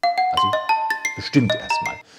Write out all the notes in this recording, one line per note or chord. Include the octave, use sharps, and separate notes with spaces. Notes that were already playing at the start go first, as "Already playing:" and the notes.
F5
F#5
C6
D#5
A5
A6
C7
D7
D#5
A#5
C7